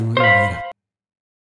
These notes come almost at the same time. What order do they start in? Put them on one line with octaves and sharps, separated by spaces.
C5 F5 B5